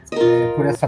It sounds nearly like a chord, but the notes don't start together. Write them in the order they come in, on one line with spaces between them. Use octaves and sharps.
D#5 A#4 F4